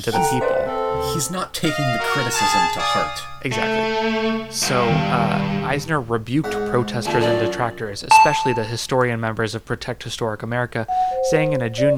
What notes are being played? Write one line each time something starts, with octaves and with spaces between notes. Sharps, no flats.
A4 F#5 G5 A#5
B4 C5 D5 E5
C4 A4
C#2 C3
D#5 F5
F#4 A#4
G#4 A5
D5 F5 G#5 D#6
A3
C2 G2
E1 D#3 B3
G#2 F#5
D2 F4 G#5 A5
F#2 D5
A5
F#5
C5
D5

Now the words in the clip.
to the people. He's not taking the criticism to heart. Exactly. So uh, Eisner rebuked protesters and detractors, especially the historian members of Protect Historic America, saying in a June